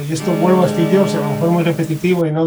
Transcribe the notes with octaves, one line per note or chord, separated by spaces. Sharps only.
D3 G3 G#3